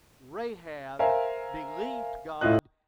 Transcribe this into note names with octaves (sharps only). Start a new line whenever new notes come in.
A#4 C5 E5 F5 G#5
A2 E4 F4 D#5 F#6